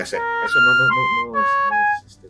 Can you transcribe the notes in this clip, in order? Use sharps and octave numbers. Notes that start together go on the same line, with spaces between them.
A#4
F6
C6
C#5
G#5